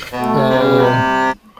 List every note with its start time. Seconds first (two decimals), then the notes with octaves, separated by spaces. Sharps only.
0.12 B2
0.20 A3
0.35 C3
0.50 C3 G3
0.57 C#3
0.79 C3